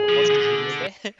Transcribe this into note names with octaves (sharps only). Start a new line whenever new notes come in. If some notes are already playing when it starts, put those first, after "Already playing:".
Already playing: G#4
F3
D3